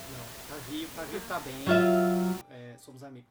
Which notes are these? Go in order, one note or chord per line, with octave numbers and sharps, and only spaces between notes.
F#3 F4 E5